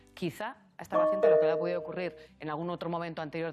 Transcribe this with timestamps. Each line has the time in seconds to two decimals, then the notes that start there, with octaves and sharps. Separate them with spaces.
0.94 D#4 D#5 C#6 D6
1.23 A4 A#4 C5 D#5 E5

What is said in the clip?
Quizá a esta paciente lo que le ha podido ocurrir en algún otro momento anterior